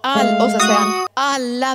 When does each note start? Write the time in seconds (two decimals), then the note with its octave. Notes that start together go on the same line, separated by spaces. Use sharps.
0.15 G#3 A3 F5
0.60 F#4 D#6